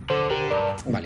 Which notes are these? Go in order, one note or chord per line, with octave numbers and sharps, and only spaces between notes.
D3 A4 C5
D3 G4 A#4
G2 A#4 D5